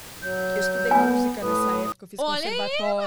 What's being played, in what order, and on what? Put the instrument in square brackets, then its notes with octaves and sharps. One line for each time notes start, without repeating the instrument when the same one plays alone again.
[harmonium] F#3 [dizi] G6
[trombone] B3 [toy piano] G#5
[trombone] A2 [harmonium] B4 [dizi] D#6